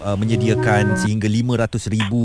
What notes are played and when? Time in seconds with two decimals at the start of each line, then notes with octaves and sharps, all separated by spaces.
0.22 B2
0.54 D#4
0.87 F#3